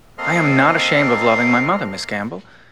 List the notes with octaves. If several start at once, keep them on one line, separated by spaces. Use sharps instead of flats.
A#3 C4 A4 D#5 C6 F6